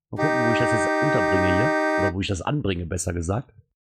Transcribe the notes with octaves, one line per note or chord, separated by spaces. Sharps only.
D#4 G4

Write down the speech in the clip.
Mal gucken, wo ich das jetzt unterbringe hier. Oder wo ich das anbringe, besser gesagt.